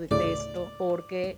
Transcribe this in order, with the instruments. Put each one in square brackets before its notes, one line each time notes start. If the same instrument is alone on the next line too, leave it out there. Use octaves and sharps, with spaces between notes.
[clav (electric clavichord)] D2 A2 C#3 [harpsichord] D5